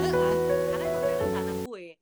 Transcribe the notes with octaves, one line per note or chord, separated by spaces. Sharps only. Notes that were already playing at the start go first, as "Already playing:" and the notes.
Already playing: E2 E3 F#4
B4
C#5
C#5
E5
B4
C#5
F#2 F#3 A4